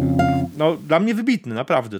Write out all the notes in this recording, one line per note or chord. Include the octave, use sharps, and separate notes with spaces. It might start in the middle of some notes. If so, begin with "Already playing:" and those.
Already playing: F2 C#3
F5